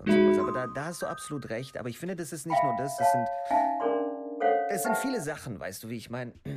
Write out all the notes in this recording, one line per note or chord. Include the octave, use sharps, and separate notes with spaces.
G#3 D#4 F#4 G#4 E5 B5
C6 D#6
D#6 G6
E5 F5 G5 B5
C#5 F5 A5
C#4 D#4 E5 F5 G#5 A5
C#4 D4 G#4 A#4 D5 C6
A4 C5 C#5 F5 F#5
G4 B4 E5 F#5 A5